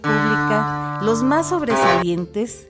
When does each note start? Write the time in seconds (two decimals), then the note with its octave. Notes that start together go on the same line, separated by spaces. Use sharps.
0.04 D3
1.70 C3
1.82 A#2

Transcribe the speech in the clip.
pública, los más sobresalientes